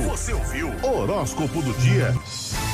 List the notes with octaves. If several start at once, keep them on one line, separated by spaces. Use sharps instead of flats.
B2